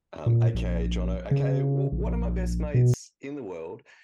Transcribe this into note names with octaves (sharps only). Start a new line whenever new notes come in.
A#2
A#1
C#3
A#1
B2